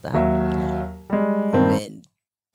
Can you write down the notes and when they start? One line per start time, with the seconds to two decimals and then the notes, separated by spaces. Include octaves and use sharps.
0.13 D#2 F#3 E5
1.10 G3 G#3
1.53 G2 D#3 C4